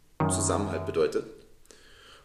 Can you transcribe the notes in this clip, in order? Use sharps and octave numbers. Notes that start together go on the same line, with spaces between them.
F#2 D#3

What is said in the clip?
Zusammenhalt bedeutet.